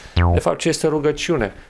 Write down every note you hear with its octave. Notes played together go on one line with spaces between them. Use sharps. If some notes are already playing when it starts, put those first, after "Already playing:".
F2